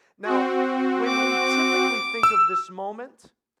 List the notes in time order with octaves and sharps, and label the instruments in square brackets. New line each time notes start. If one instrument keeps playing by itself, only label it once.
[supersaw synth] C4 F#4
[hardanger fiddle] D6
[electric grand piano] E6